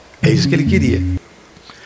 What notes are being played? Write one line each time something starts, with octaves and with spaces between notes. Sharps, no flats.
C#3 E3
F3
C#3 C#4
C#4
F2 A3
F2 C#4